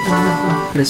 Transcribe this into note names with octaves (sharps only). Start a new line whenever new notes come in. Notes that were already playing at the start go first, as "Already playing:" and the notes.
Already playing: B5
D4 F#4 A4
D4
G4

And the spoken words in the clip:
Uhum.